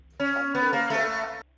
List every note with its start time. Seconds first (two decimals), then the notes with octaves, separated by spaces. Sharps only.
0.20 C#4
0.55 B3
0.73 A#3
0.90 A3